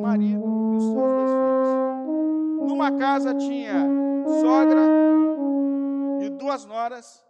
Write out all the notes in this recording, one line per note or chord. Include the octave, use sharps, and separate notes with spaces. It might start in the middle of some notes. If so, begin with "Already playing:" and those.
Already playing: G#3
A3
C4
D#4
C#4
C#4
D#4
C#4